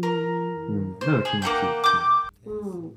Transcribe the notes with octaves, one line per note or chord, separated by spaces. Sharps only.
A#4
C5
G#4
A#3 E4 F#5 G5
D6 G6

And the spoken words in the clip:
うん、だから気持ちいいっていううん。